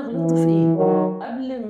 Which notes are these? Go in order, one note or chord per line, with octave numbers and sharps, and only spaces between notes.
E3
D#3 F#3